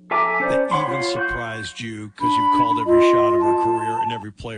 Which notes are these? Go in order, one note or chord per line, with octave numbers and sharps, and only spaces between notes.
A4 E5 G#5 A#5 D6
C#4 C5 D5
C#5 F#5 B5 C6
F4 C#5 F5
F#4 C6 G6
D4 B5
F4 D#5
A5